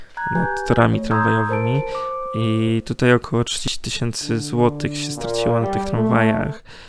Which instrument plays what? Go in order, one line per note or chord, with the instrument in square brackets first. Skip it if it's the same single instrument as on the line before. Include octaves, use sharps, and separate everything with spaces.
[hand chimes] A#5 F#6 G#6
G4 B4 G#5 G6
A3 C#5
A#5 C6 D#6 E6 G6 G#6
A#4 C5 A5 D7
C5 D6
[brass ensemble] D3
A#2
G3
A3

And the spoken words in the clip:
nad torami tramwajowymi. I tutaj około 30 tysięcy złotych się straciło na tych tramwajach.